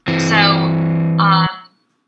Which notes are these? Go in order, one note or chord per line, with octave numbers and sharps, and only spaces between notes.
E3 C4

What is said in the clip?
So, um,